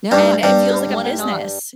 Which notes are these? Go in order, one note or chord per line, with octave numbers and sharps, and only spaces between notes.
G2 G3
G2 G3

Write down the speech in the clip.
Yeah, And, and it feels like a wanna not- business.